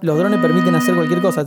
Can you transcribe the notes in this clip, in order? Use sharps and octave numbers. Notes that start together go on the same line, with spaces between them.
B3 D#5